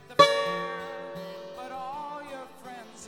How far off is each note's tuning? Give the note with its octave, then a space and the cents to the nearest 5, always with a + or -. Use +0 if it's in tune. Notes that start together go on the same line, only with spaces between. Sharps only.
A#4 -20 C#5 +40